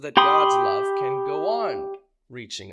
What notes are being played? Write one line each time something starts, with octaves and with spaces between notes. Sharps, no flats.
G4 G5 B5 C6 D#6